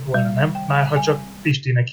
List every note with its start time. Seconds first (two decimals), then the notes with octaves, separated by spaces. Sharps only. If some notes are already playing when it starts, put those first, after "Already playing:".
Already playing: C3
0.14 G3
0.55 D#3 G5
0.96 G3 G#5